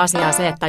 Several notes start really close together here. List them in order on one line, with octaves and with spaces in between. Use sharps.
B3 F4 D4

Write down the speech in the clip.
asiaa se, että